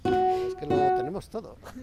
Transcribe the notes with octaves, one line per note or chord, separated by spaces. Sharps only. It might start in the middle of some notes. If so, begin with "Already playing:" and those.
F#4
F#4